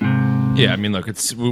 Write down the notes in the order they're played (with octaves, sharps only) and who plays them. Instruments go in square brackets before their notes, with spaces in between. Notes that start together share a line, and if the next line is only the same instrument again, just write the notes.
[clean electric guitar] G#2 C3